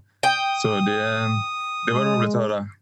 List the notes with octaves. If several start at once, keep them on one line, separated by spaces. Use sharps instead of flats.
G5 D#6
G#3